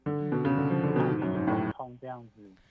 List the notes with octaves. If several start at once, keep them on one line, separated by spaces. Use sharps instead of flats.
D3
B2
C#3
D3
F3
D3
B2
G#2
F#2
G#2
A2